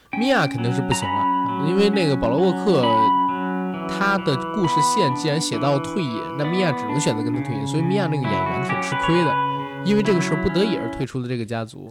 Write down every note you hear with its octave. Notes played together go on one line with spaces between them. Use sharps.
C#4 G5
F#3
A#5
C#4 B5
F#3
C#4
F#3
C#4 B5
F#3
E3
E3
B3 B5
D4
E3
E3
B3 D5
D4
C#3
C#3
F#3 E4
F#4
C#4 G4
B4
C#5
C#3 B4
C#3
F#3 E4
C#4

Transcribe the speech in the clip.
米娅肯定是不行了，因为那个保罗沃克他的故事线既然写到退隐，那米娅只能选择跟他退隐，所以米娅那个演员挺吃亏的，因为这个事儿不得已而退出了这个家族。